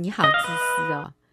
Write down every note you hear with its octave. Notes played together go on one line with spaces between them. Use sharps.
D#5
F5
B4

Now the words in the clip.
你好自私哦。